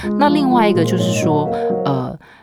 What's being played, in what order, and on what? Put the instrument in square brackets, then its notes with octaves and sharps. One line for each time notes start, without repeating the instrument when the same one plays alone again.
[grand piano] G#3 [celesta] F4
[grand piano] F3
[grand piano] G#3 [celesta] F4
[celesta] F4
[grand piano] A#2 [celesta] G#4
[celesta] C5
[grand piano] G#2 [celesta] C#5
[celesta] D#5
[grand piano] F#3
[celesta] F#5
[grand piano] A#3 [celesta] F5
[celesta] A#4
[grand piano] F#3
[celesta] C5